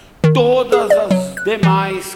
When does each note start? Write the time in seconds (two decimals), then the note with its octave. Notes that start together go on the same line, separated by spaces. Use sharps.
0.24 D#3
0.72 G#4
0.90 D5
1.11 F#3
1.37 F#6
1.63 E3